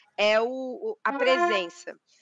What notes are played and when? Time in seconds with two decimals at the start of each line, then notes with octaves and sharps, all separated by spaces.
1.10 C#4
1.18 B4
1.26 F4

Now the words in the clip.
é o, a presença.